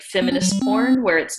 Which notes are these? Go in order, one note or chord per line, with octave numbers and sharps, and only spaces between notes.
B3
C#4
F#3
G3
C4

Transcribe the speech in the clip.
feminist porn where it's